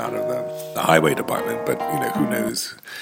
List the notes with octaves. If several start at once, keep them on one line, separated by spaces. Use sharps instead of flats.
D#3 F#4
E2 F3 B3 C#4 E5
D#2 A#4 G#5 C#6 D#6
E4 A#4 F5 G5 C6
G#3 A3 D4 E4 F4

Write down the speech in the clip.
out of the, the highway department. But you know, who knows?